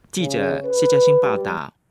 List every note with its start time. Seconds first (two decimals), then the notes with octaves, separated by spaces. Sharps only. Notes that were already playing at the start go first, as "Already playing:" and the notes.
0.19 C#3
0.65 B4
1.23 G3